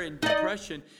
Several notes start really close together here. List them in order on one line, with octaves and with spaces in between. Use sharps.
D#4 D5 D#5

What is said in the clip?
and depression,